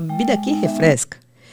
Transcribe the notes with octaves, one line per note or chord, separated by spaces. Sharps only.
G#3 G5
G#3
D#4
B3 E5